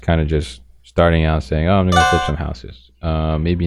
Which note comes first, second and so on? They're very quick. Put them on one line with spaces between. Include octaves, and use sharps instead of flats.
D5 F#5 C5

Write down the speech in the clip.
kind of just starting out saying, "Oh, I'm going to flip some houses." Uh, maybe